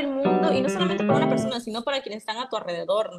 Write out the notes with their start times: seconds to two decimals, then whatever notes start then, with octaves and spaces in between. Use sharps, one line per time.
0.25 F#3 G3 B3 D#4
0.67 G3
0.80 F#3
0.89 G3
1.00 G#3
1.10 C3 D#3 G3 A3